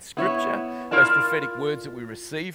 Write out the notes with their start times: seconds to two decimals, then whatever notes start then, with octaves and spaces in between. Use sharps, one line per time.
0.17 B3 E4 C#5
0.91 E4 F4 A#4 D5 A5